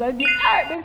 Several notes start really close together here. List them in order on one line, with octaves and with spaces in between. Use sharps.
F7 D#7 F#6 C7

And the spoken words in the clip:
allez dire, ah, mais